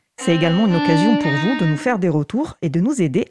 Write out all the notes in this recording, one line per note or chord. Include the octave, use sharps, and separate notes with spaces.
C4
D4
D#4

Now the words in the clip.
C'est également une occasion pour vous de nous faire des retours et de nous aider